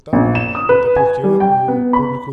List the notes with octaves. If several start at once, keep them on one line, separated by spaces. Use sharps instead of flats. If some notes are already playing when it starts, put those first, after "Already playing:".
A#1
E7
D#6
B4
G#5
G3
G5
B3
B5